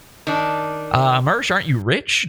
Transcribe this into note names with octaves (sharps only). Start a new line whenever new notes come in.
D#3 D4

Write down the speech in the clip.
Uh, Mersh, aren't you rich?